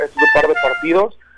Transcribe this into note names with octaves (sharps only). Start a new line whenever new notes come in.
A5
F5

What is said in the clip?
un par de partidos.